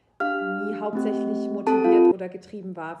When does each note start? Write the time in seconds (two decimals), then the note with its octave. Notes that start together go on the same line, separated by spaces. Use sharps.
0.20 D4 G4 F5 F6
0.93 A3 C4 G4
1.67 C4 G4 A4 A5
1.84 F4 F5